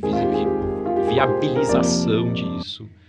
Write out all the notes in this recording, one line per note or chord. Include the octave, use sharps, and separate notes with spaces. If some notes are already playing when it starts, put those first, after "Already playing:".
D#2 D#3 G#3 C4 G#4
F4
G4
G#4
G4
F4
G4
G#4
C5
G4
A#4
F2 C3 F3 A#3 D5